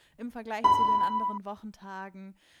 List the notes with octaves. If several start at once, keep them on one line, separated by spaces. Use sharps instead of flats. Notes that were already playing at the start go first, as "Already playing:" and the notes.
B5